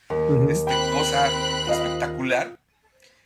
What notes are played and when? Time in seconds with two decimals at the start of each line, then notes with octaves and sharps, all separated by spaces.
0.10 D#2
0.67 C4 G5 B5 F#6
1.67 F4 D#5 F5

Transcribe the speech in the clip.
este, cosa espectacular.